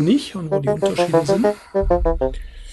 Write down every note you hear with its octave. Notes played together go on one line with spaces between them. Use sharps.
G3
G#3
G3
F3
E3
G3
G#3
G3
F3
E3
C3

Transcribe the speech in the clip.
nicht und wo die Unterschiede sind.